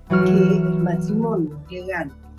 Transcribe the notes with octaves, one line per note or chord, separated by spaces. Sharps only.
E3 F#3 F#4 F6 E7